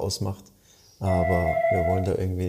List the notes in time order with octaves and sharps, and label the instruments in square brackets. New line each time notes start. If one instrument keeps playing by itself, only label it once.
[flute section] E5 F5